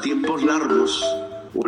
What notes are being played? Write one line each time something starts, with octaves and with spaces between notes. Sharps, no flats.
D#4
A#4
D#4
G4
E5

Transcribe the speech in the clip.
tiempos largos, o